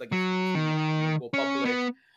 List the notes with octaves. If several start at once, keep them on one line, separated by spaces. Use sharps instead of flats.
F#3
D#3
C#4
B3